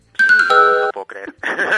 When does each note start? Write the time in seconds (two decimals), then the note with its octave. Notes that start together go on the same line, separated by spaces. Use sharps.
0.19 G6
0.29 F#6
0.39 F6
0.50 G#4 B4 D#5 G5 E6